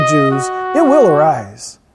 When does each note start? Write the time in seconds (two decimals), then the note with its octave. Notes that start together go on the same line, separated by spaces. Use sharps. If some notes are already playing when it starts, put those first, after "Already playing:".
Already playing: D#5
0.31 F#4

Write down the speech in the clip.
Jews, it will arise,